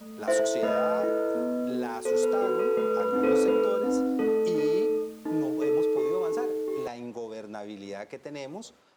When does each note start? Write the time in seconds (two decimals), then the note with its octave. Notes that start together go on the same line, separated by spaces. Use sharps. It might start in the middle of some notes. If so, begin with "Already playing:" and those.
Already playing: A3
0.28 E4 A4 C5 E5
0.63 A3 B4 D#5
0.99 E4 A4
1.35 B3
1.70 F#4 A4
2.05 B3 A4 C5
2.23 B4
2.41 F#4 A4 B4
2.59 A4
2.77 A3 B4
3.00 B4
3.12 C4 D#4
3.24 A4 C5
3.48 A3 B4
3.83 C4 D#4
4.19 A3 A4
4.54 D#4 A4
4.90 A3
5.25 D#4 A4
5.61 D#4 A4
5.97 G4
6.32 D#4
6.68 G4